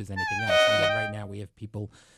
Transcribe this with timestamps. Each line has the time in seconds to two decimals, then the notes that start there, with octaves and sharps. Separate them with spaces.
0.17 A5
0.28 G#5
0.39 G5
0.50 D#5 F#5
0.69 F#5
0.89 G5